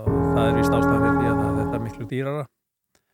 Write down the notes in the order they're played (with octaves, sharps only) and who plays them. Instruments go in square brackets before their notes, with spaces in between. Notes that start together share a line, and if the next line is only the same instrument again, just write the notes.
[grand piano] E1 [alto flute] C#4